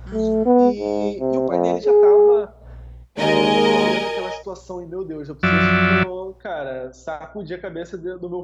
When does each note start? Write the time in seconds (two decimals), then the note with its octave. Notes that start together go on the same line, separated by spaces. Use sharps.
0.13 A3
0.46 B3
0.79 G#2
1.20 C3
1.49 F2
1.85 G#4
3.18 D#2 G#3 A#4 D#5 G#5
5.43 F#2 F3 F#3 D5 E5